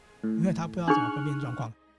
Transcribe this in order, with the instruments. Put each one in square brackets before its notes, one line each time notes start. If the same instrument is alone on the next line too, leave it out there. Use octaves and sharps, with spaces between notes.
[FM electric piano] A2
[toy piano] D4 D#4 G#4 [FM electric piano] C#6 F6 F#6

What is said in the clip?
因为她不知道怎么分辨状况。